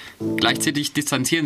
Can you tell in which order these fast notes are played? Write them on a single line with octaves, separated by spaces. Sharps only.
A2 E3 D4